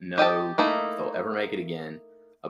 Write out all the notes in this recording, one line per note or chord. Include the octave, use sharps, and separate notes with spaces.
G4 D#5 G5 A5
A3 A#3 D#4 E4